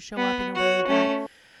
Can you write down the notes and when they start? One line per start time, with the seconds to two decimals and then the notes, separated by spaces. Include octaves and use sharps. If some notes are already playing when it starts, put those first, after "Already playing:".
0.17 B3
0.55 F#4 C#5
0.87 A3 C#4